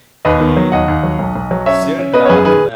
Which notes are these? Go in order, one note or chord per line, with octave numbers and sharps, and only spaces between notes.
D#2 B4 D#5
D#3
F#3
D#2 D#5 F#5
D#2
F#3
B1
B1
F#3
C#4 C#5 E5
C#4
C#4
B3 B4 D#5
C#5
F#2 G#4 B4
D#3 G#4 B4